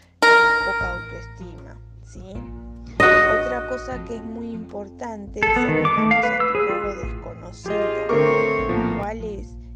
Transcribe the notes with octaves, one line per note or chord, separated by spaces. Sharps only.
A#4
F#4 D#5
A4
B3
D#3
D6
A3
F5
B4
E6
G#4
F4
F4 G4 G#4 D#5
D3 A3 C4 A#4 C#5 C#6 D6
A2 F3 A#3 B3